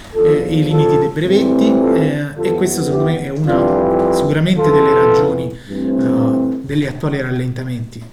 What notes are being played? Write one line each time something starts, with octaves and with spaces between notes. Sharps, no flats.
E2 D3 F3 F4 A4
F4 A4
A2 E3 G3 C4
F4 A4
F2 C3 E3 B3 F4 A4
E4 G4
F2 E3 G3 C4 D4 F4
F2 E3 B3 F4 A4
G2 E3 A3 C4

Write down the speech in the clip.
eh, i limiti dei brevetti eh, e questo secondo me è una sicuramente delle ragioni uh, degli attuali rallentamenti.